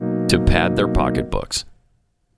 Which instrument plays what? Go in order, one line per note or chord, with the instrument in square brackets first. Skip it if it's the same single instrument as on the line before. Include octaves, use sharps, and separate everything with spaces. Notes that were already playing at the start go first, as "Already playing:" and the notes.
Already playing: [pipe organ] B2 F#3 A#3 D#4